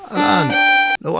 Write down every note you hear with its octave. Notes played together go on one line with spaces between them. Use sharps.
D4
G5